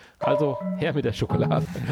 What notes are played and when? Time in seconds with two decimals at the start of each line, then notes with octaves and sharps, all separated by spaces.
0.21 D5 D#5 A#5 B5
0.60 F#3
1.30 D#3 F3 A#3 G#4 G#5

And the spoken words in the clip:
Also her mit der Schokolade